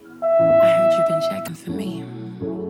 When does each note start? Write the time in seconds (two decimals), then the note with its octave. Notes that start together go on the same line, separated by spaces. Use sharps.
0.23 E5